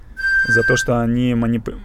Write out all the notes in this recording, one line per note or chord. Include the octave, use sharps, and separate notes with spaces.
G6